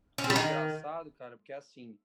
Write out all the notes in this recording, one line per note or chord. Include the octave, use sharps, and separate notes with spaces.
C#4
C4
G3
D#3